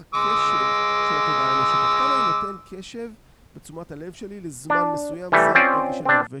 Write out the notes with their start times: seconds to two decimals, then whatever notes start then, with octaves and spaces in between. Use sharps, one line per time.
0.14 G#3 D6 E6
4.70 D4
5.32 E3 G3 A3
5.55 C4 C#4 F4 C5 D5
6.05 C4 D4